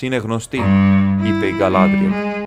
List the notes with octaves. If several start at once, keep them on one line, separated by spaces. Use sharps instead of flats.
G2
E4
G3
G#3